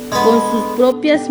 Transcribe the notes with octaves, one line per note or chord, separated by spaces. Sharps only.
G#3 B3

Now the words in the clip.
Con sus propias